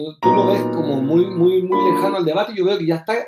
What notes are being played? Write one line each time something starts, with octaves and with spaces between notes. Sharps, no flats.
A#2 F#3 B3 D#4 A#5
F#3 A#3 D4 F4 B5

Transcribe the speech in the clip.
tú lo ves como muy, muy, muy lejano al debate, yo veo que ya está,